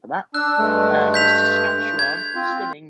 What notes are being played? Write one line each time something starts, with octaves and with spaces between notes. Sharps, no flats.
D4 E6 F#6
G2 G#3 A3
G6 B6 F7
G#6
C4 F4